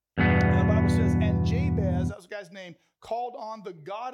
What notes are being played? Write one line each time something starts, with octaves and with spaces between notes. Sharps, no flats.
E2 G2 B2 B3